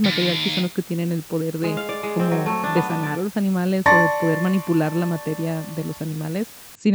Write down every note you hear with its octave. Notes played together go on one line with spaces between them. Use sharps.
D#2
G#3
F5
D5
G#3
C4
F#3
A3
D4
B3
D4
D5
D5 A5 C6 C#6 A6 A#6